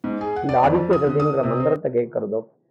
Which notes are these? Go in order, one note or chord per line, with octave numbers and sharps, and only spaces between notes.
G#2
G#4
F#5
D5
F2
F3
D#6
D3
D#6
C3
C4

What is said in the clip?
இந்த ஆதித்ய சதயம்ங்கிற மந்திரத்தை கேட்கறதோ